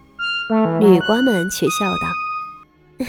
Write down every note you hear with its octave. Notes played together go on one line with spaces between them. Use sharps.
F6
A3
E3
F#3
F#6
D#6
D#6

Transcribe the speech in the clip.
女官们却笑道